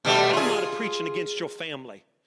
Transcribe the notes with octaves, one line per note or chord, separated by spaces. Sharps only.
B2 G3 A3
F4 G#4